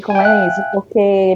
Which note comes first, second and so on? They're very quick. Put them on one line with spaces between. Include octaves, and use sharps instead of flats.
G#5 G5 E5 F#6 F5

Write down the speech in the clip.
como é isso, porque